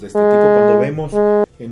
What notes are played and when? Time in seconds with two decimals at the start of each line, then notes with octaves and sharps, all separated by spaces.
0.15 G#3
1.14 G#3